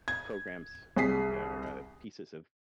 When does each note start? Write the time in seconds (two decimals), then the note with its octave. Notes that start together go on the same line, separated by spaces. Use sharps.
0.08 G#6
0.97 C2 G#4 B6 C7